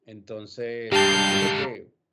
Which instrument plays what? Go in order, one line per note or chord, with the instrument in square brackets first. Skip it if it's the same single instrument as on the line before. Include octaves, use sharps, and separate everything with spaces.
[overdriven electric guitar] G2 [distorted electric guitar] G#3 A#3 [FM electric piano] G4 A5 [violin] F5 G6